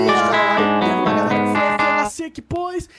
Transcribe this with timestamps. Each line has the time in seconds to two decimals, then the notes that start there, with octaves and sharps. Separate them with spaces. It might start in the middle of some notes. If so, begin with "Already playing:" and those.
Already playing: A2
0.08 G#3 D5
0.33 G#3 E4
0.57 G#2 D4
0.81 F#3 B3
1.06 G#2 A3
1.30 G#2 B3
1.55 G#3 D4
1.79 G#3 D4